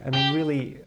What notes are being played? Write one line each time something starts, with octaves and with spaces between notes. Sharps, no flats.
G4